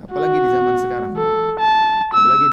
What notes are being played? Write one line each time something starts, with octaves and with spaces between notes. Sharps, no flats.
F#4
A4
A5
E6